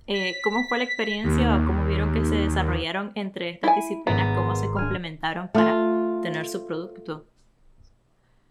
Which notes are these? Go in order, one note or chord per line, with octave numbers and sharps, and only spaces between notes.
B6
D#2
E4 G#5
G#1 G#2 B3 A#5
C6
D4 G#5 F6
A3 F4